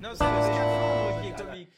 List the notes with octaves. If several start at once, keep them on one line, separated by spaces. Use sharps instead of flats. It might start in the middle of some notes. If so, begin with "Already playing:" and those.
A1 A#2 D4 E4 F#5